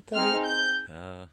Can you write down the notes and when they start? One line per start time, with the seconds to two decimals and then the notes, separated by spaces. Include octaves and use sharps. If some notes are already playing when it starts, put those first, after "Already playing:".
0.14 C4 D#4 G#4 F6
0.45 G6